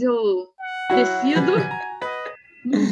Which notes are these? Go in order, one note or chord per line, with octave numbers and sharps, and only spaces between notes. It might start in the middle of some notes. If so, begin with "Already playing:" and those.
F#5
F#3 E4 F#4 C#5
G3 B4 G#5
A#5
B4 D#5